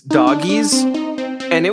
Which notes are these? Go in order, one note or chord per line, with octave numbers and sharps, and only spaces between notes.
D#4
D4
D4
C4
D#4
C4
C4